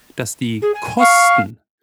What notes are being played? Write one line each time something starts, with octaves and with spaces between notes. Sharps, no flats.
G#4
G#5
F5 C#6